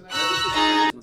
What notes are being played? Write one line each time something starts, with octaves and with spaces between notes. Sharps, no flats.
A#5 C#6 E6 F#6
D#4 G#4 D#5 A#5 A6